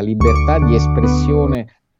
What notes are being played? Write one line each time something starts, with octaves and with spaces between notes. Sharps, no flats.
D2 C#6
D6
C#6
D3
B3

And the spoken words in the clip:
libertà di espressione